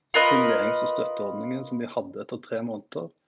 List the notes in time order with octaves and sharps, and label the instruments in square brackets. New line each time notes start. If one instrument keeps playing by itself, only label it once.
[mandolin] F4 A#4 B4 D#5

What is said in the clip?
stimulerings- og støtteordningene som vi hadde etter tre måneder.